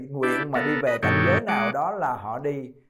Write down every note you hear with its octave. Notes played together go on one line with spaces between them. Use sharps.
D4 E4 G4
B3 A4 A#4
B4 D#5
G2 B2 D#3 A4 C#5 G5
G#3 F#5 D6